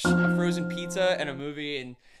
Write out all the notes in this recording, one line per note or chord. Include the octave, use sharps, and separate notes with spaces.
F3 C4 D#4 F6